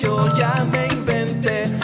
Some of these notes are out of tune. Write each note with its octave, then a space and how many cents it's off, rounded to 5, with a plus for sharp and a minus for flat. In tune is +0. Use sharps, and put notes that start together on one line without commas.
D3 +40 E6 +0